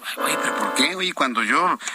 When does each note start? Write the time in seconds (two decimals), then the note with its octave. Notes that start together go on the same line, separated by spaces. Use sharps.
0.17 B3 C#4 D4 E4 A4 C5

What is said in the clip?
oye, pero ¿por qué? Oye, cuando yo